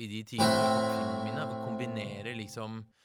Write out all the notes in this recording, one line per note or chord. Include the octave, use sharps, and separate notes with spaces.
A2 C4 E4 F#4 C5 E5